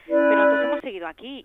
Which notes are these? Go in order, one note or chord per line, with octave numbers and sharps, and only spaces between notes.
C#4 E4 B4 D5
D5